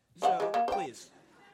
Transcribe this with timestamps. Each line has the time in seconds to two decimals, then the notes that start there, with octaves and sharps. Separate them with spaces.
0.22 D#3 C5 F#5
0.40 G#3 G4
0.54 A#3
0.68 C5 G5